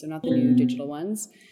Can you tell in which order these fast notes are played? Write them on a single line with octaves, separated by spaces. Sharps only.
B3 C4 B2